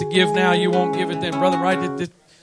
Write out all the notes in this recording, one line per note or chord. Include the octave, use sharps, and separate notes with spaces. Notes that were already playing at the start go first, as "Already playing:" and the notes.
Already playing: F#4 G#4
G#3
G#3
E3
C#4 B4
E3
E3
C#4 E4
E4 F#4
C#3 F#4